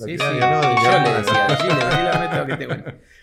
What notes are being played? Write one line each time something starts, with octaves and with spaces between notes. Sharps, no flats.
D#5 D6
F#4
F#4 D6
C#6
F#4
G5
G#4 E5
C5
G5
D#5 F5
E5
C5 E5
F5
D#5 F#5
G#4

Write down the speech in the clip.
la Sí, tirada". yo, no, de y mi yo le decía, Gile, meto que te cuente.